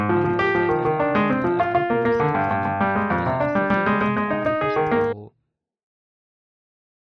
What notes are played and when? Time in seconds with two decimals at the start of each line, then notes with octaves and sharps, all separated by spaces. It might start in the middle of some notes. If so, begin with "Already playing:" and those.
Already playing: G#2
0.09 F3
0.24 F3
0.39 G4
0.55 F3
0.69 D#3
0.85 D#3
0.99 D4
1.15 G#3
1.30 C4
1.44 F3
1.60 F4
1.75 F4
1.90 A#3
2.05 A#3
2.20 D3
2.34 G2
2.51 G2
2.65 G2
2.80 G3
2.95 G#3
3.10 F2
3.26 C3
3.40 D4
3.55 G3
3.70 G3
3.86 G#3
4.01 G#3
4.17 G#3
4.30 D#4
4.46 D#4
4.61 G#4
4.76 D#3
4.91 A#3